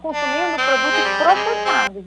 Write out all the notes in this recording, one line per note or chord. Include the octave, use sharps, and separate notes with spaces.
D4
C4
G#3
G3
G3
C3 G#3
G#3 C4